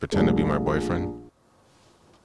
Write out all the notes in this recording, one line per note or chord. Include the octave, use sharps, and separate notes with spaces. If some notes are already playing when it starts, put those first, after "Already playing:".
A#1 G3 A3